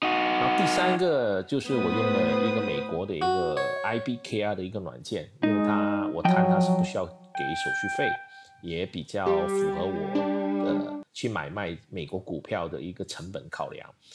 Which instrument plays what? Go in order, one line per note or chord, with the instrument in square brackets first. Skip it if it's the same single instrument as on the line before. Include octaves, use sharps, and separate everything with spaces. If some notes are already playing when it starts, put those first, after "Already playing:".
[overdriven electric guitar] D#4 F#4
[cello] A2 B3 [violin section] B4 C5 D#6
[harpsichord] F#4
C#5
[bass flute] G#3 [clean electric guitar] D#4
[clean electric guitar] F3 D#5 G5 [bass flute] F#3
[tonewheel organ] G5
[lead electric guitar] G3 [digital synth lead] G4
[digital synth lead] D4